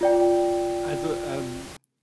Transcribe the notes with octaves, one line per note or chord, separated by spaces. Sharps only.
F4 D5 G5